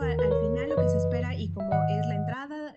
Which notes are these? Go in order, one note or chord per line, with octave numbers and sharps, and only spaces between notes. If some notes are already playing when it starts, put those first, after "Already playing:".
Already playing: D#2 D#3 A#4
B4
A#4 C#5
C#5
F#2 C#3 E3 B4 D#5
E5
G#2 D#3 D#5 F#5